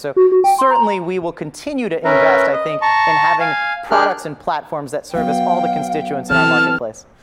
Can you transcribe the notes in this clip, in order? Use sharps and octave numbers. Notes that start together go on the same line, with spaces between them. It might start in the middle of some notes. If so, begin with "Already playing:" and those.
F#4
F#4
G5
C6
A#5
C#4 A#4 B4 E5 A#5
D#5
A5 A#5 C#6
F5 G#5
D4 G4 G#4 A#4 F6 F#6
F#3 B3 F5 G5
E3 C4 A4 A5 F6